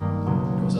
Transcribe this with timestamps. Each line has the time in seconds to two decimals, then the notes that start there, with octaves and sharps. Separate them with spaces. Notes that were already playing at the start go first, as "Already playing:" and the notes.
Already playing: G2 D#3 G3 A#3 D#4
0.26 C#2 B2 F#3